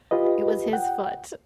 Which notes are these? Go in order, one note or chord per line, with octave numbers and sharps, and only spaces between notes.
F4 G4 B4 D#5
F#5 G5